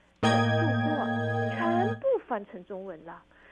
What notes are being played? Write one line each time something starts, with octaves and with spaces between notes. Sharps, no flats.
A2 A#3 D#5 G5 G#6